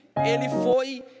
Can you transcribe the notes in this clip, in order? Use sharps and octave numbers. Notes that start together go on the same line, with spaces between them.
C#3 D#5 G#5
F#3 A#3 D#4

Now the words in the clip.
ele foi